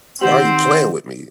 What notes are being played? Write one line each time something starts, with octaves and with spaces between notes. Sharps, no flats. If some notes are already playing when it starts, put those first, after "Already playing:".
D#3 C4 G4 C5 F#5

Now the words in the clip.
why are you playing with me?